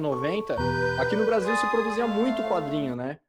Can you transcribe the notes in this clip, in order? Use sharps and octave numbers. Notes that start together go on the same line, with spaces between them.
A4 C#6
E2 B2 G4 B4 A#5 G6
D5
G#4 C6 D#6 A6
A3 F5